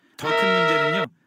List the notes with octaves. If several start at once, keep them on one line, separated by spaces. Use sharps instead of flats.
A#4 E5